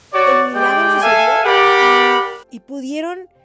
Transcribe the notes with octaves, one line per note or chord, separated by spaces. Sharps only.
F#4 C#5 D5
G#3 G4 D5 G5
A4 E5 F5 G#5
G4 A#4 D5 F#5 B5